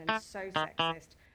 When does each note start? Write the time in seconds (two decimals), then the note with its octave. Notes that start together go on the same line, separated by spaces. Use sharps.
0.09 A3
0.56 D#3
0.79 E3